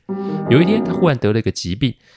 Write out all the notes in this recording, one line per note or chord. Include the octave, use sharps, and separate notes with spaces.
G3
D#3
F#2
G1
G3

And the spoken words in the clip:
有一天，他忽然得了一个疾病，